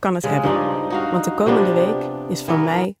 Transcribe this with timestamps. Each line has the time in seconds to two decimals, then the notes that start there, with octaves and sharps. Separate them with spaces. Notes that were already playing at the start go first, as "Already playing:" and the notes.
0.24 C#3 G#3
0.43 G2 F3 D#4 D5
0.90 D#4 F#4 F5
1.46 C3 F3 B3 D4
2.48 E3 B3 A#4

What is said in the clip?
kan het hebben, want de komende week is van mij